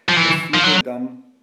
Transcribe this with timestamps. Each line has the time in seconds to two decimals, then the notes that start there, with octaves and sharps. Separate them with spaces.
0.09 F3
0.17 E3
0.54 F3
0.64 F#3